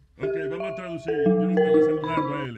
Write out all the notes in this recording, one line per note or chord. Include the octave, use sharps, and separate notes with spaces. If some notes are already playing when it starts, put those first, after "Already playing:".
G4
E5
A4
F#3
A#4
D#4
B5
D#4